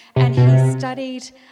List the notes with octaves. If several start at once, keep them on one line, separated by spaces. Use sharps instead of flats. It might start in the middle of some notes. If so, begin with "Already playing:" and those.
C3
B2
C3